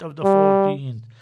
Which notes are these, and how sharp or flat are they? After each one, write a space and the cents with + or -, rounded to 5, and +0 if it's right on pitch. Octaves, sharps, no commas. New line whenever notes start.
G3 -5